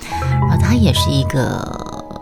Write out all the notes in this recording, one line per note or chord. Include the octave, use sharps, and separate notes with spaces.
E2
C3
G#3
G2
F2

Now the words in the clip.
然后她也是一个